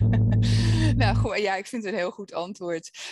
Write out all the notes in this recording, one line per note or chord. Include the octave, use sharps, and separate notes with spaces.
G#1 A2 F#3 A#3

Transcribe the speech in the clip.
nou goed, ja, ik vind het een heel goed antwoord.